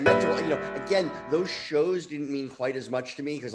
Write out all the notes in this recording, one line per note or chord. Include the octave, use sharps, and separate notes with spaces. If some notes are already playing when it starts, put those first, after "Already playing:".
A#1 G3 B4 E5 F#6 D#7